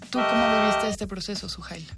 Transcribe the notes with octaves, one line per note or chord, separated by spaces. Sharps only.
A3 G4 A#4 D#5 E5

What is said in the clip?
¿Tú cómo viviste este proceso, Sujail?